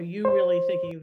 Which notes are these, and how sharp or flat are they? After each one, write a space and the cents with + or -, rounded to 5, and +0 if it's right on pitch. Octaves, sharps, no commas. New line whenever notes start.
C5 +20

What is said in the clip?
you really thinking